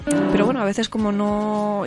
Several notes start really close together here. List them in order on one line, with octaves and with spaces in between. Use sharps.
D4 E3 G3 F#3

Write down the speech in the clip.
pero bueno, a veces como no...